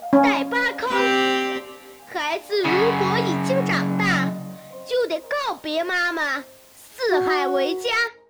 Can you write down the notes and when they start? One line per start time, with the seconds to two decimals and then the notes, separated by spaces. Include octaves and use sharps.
0.13 C#4
0.89 C4 G4
2.65 F#2 C#3
7.10 F#4